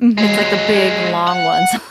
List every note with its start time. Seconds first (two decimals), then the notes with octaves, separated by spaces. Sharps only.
0.18 F#3 G#3
1.28 F#5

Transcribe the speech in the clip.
It's like the big long ones.